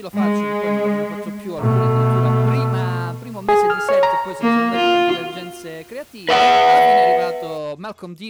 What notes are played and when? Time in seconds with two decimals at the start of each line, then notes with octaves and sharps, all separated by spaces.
0.16 G#3
1.60 B2 A3
3.49 G#4
3.70 F6
3.89 C#5
4.03 A#5
4.41 A#3
4.76 F4
6.29 B4 E5 F#5